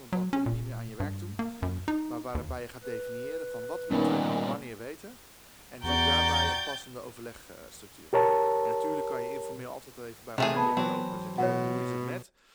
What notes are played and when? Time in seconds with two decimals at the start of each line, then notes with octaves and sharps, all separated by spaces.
0.13 F#3
0.33 C#4
0.46 A#2
1.00 G2
1.39 A#3
1.62 F#2
1.88 D#4
2.35 D#2
2.83 B4
3.91 G2 A#2 D#3 B3 C#4
5.84 E2 F#4 D5 G5 A#5 G6 A6
8.13 G4 A#4 C#5 A5
10.38 C3 D#3 E3 A3 G#4
10.55 B3 A5 B5 G#6
10.77 E3 F#3 C4
11.38 B2 C#5 F#5